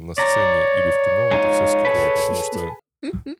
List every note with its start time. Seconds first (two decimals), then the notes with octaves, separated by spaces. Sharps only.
0.18 C#5 D5 A#5
1.31 G#3 D#4 F4
1.85 G#4 A4 B4